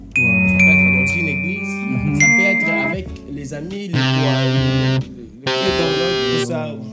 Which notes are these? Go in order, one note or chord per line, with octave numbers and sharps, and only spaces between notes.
F#2 F#3 D#7
D7
G3
A#3 C7
G#3 E4
C3
G4 C5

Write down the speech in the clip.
Ouais. Ça peut être dans une église, ça peut être avec les amis, les quoi, les, les, les- les Et dans- collègues, tout ça.